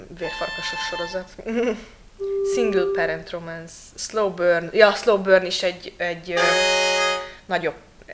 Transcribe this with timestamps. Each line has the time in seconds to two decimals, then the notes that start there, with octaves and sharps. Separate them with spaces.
0.22 A5 C6
2.21 G4
6.36 F#3 G#4 D#5